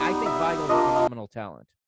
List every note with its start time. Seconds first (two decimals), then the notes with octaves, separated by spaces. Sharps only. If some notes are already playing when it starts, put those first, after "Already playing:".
Already playing: G3 B3 D#4 F#5
0.26 E5
0.69 A#3 D4 F4 D#5